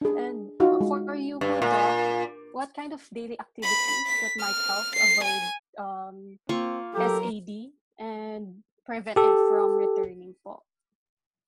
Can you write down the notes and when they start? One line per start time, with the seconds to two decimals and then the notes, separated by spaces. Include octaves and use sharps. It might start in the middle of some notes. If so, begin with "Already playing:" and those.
0.01 D4 G#4
0.60 D#4 F4 F#4
0.81 G#3
1.41 G2
1.62 A#2
3.63 B5
4.06 B6
4.40 F6
4.96 C7
5.24 G#5
6.49 A#3 C4 F4 C#6
6.94 F#3 G4 A4 A#4
9.16 G4 A4